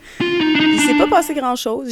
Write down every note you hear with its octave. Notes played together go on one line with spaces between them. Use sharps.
F4
D#4
D4
D#4
D4